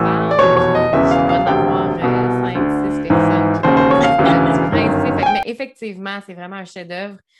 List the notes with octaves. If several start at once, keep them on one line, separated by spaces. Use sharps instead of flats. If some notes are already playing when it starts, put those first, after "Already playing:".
Already playing: A1 A2 E3
D5
F1 E2 B2 C#5
C#5
D#5
E1 E2 C#3 E3 E5
F5
F5
E1 D2 C3 G5
C2 B2
D2 D3
G#1 G#2 E3
E1 D#2 C#3 C5
C5
C#5
F5
E1 D2 C#3 E3
G1 F#2 D#3
G#5
G5